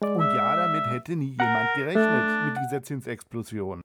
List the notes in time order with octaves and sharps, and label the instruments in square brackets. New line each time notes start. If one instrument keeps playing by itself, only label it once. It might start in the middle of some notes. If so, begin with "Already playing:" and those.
[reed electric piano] G#3 D5
[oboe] E5
[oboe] A#4 [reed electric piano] F#5 A#5
[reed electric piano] A3 [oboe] D4
[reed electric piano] F#5